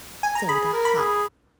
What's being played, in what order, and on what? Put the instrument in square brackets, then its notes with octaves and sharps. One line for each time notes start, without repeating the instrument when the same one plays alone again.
[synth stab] G#5
A#5
[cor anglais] G#4 [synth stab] B5
[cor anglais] A#4
[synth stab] B5
[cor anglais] G#4